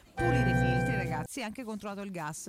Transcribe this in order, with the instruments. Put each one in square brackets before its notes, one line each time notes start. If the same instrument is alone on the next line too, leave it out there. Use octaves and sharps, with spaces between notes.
[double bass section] B1 C#3 F3 [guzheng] E3 [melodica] G5